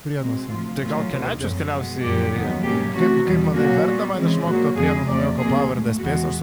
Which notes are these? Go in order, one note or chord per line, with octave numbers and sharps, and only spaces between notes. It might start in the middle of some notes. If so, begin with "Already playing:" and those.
B2 G#3 C4
D2 C3 F3 F4
C#3 F#3 A3 C#4 F4
D2 C3 D#3
F#2 C#3 F3 A3 C4
B2 G#3 B3
F#2 D3 F3 G4
D#2 D#3 F#3 B3
B2 F#3 A#3 C#4 G4
C3 E3 A3 F#4
E2 B2 G3 B3
B2 F#3 A#3 C#4 F#4
A#2 G3 B3
C#3 E3 G#3 C4
A#2 F#3 A#3 F#4
F2 C3 F3 G#3 G#4
E2 C3 F3 A3 D5
D2 C3 F3 A#3 G#4
G#2 F3 A3
E2 B2 G#3 B3 F#4